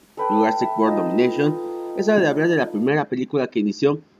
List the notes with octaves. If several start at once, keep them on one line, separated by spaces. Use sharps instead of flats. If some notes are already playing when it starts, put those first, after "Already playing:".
A4 B4 G5
E5
D#4 F4